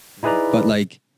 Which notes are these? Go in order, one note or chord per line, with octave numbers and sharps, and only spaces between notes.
D#4 E4 G#4 B4 D5 A#5